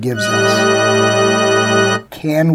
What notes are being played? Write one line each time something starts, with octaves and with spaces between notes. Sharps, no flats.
A2 G3 D#5 F#6